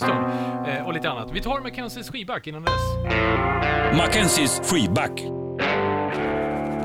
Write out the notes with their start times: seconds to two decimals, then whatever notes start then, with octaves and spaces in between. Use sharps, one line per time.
0.01 B2 B3 C4 C5
2.67 A#1 F2 C5
3.03 F4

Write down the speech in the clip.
stund. Eh, och lite annat. Vi tar Mackenzies skivback innan dess. Mackenzies freeback.